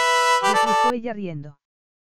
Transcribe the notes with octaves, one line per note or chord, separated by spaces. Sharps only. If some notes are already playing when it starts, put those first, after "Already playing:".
Already playing: B4 E5
G4 B4
A4 D5
A4 D5